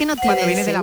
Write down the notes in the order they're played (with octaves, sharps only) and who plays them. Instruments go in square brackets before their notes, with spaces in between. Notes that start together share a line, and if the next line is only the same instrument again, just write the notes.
[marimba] F#5
C5
B4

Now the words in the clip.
que no tiene ese de la